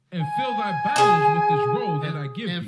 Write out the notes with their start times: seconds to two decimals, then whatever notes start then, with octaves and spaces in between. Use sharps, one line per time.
0.19 G#5
0.96 G#4 A5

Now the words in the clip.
And fill thy bowels with this roll that and, I give and thee.